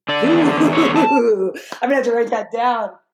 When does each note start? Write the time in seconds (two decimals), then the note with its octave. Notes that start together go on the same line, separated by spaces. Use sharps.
0.09 D3 D5
0.24 E2
0.41 D3
0.57 E2
0.73 D3 C#5
0.89 E2
0.96 A5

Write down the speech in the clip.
Ooh, i'm gonna have to write that down.